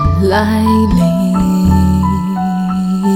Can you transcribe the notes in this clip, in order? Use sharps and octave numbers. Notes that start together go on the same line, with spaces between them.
F2
B3
C4
E2 D3